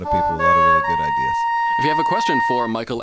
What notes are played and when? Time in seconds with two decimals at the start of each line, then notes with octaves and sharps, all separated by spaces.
0.04 D4
0.39 C#5
0.84 A#5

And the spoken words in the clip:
of people with a lot of really good ideas. If you have a question for Michael